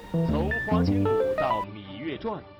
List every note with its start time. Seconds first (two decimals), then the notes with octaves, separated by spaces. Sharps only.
0.14 E3
0.29 D2
0.51 A6
0.71 F2
0.87 G2
1.05 A4
1.20 C5
1.38 D#5
1.51 B5